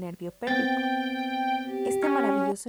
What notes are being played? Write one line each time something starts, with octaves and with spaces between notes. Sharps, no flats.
B3 C4 G5 A6
G4
C#4